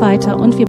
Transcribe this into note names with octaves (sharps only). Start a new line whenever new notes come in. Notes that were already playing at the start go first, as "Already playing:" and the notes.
Already playing: C3 G3 A#3
G3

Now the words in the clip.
weiter und wir